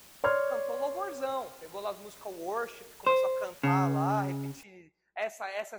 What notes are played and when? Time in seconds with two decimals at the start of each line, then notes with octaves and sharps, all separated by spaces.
0.24 C#5 D5 C6 F6 G#6
3.07 C5
3.63 C#3